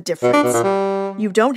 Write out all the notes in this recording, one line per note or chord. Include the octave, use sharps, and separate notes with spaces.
B2
D4
B2
A#2
G3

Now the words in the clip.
difference. You don't